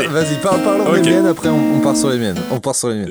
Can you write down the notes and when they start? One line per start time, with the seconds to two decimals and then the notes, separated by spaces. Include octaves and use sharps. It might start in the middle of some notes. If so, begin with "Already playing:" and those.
0.20 C#4 D#4
0.51 A#3 C4 D#4
0.97 E4
1.43 A#3 C4 D#4
2.36 A3 B3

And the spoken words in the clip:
Vas-y, parle, parlons des Ok. miennes. Après, on, on part sur les miennes. On part sur les miennes.